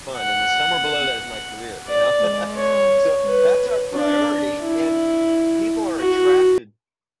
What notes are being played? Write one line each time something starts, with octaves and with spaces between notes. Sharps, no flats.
F#5
D5
C#5
B4
D4
E4
F#4